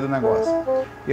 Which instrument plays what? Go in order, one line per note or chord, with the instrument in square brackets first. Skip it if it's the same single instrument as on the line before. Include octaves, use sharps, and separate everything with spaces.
[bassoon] A3
E4
C4